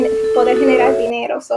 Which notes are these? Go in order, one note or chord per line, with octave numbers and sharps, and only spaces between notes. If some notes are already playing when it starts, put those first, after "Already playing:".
Already playing: A4
A4
E4
F#4
A4
C#5
E5